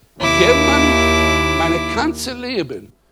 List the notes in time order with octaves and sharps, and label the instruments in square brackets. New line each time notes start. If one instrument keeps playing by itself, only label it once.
[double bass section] D#2 [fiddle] E4 D6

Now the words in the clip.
jemand, mein ganzes Leben,